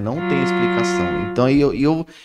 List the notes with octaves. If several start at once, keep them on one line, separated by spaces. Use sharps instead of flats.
F#3 F4